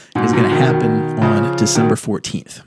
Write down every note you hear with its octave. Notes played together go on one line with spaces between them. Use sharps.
G#2 B2
G#2 B2
B2 D#3
B2 D#3
C#3 F3
B2 D#3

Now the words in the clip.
is going to happen on December 14th.